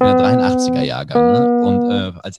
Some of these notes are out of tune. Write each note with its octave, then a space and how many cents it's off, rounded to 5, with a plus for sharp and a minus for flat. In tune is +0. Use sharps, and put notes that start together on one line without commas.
B3 +45
B3 -45